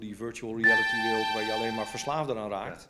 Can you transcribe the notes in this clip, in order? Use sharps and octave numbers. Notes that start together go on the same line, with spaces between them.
G5 A5 A6